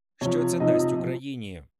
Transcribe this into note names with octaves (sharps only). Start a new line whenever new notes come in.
C3 F3 C#5
C3 F3 D#4 D#5
C3 F3